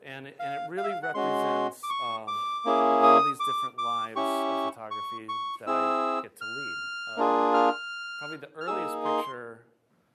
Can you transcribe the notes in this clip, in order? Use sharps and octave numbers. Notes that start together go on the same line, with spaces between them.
F5
F5
E5
F5
F#5
G#3 C#4 F#4 C6
D6
C#6
D6
A#3 C#4 E4 G#4
D#6
D6
D6
C#4 E4 G4 C#6
C#6
C#6
C4 E4 G#4 E6
F6
A#3 D4 F4 G#4
F6
F6
A#3 D#4 G#4 E6
C6